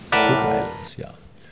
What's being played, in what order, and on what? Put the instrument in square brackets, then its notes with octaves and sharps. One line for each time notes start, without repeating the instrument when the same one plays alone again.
[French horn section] A2 [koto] A#4 B4 A5 [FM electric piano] D5 F#5